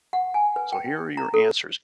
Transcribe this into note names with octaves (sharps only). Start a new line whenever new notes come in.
F#5
G#5
B4
G5
A#5
A4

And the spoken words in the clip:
So here are your answers.